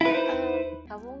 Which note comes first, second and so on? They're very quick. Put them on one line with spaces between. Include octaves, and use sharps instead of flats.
E4 B4 D#4 C5